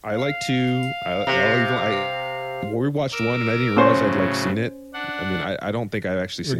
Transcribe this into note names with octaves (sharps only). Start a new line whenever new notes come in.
F5
C3
A#4 D6 E6
A2 C#3 F#3 C#4 C5 C#5
D4 F#5